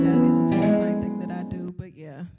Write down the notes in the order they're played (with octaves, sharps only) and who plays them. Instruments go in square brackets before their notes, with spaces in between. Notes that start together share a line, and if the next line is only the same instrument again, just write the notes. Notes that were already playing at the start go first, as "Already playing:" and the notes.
Already playing: [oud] E3 [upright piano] C4 C#4
[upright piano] B3
[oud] G3
G#3